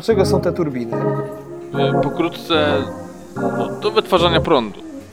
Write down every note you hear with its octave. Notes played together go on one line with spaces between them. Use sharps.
F2 C#3 G#3
C#3 G#3 D#4
C#3 F3 A#3 C#4
G2 F3 C4 D#4
C3 G3 A#3 C#4
D#2 C#3 F3